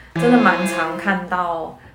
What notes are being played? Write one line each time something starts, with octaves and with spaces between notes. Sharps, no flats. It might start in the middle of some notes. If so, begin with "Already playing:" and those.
E3 E4 F4 C5 C#5 G#5 D6